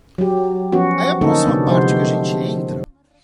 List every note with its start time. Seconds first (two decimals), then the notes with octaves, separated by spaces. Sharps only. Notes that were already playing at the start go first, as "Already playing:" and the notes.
0.18 F#3 G4
0.72 F3 B3 C#4 F#4
1.21 D3 A3 A#3 C#4 D#4 A4
1.46 C3 B3 D4
1.69 C3 F3 G#3 C5
1.91 A3